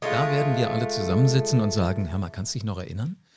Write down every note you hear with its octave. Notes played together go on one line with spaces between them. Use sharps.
G#3 A3 E4 F4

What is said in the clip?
Da werden wir alle zusammensitzen und sagen, Herr, mal, kannst du dich noch erinnern?